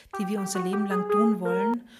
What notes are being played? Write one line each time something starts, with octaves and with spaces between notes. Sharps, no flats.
G4
G4
F#4
G4
G#4
G#4
A#4